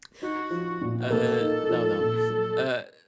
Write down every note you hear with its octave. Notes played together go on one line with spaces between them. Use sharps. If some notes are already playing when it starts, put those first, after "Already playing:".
D#4 F#4
F3
A#2
A#3 A4
D#4
F3
A#2
F#3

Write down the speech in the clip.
Ah, não, não. Ah,